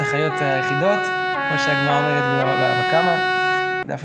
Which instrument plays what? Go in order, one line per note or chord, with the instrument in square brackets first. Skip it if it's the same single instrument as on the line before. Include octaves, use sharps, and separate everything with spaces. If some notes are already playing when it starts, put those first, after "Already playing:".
Already playing: [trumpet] G#4
F#4
F#4
C#4
B3
F#4